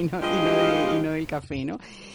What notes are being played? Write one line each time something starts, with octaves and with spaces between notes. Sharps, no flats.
G2 F3 G#3 F4 G4 D#5